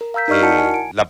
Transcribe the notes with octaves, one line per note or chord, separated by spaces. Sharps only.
A#4
F5 A#5 E6 G6 B6
D#4 A#4 D5 D#5 C#6 F6
E4 F#4 A#4 F#5 A5 C#7
G#5
D7